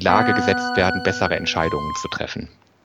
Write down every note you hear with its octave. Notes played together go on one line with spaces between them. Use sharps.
B3 F#6
C6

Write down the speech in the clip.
Lage gesetzt werden, bessere Entscheidungen zu treffen.